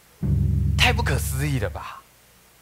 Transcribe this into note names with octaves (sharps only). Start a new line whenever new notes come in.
D2 G2 C#3 F#3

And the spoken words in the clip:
太不可思议了吧！